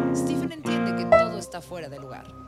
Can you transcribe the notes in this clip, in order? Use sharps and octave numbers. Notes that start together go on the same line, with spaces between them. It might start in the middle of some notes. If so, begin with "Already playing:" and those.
Already playing: F2 C#3 F3 A#3
A#2 F3 A#3
E5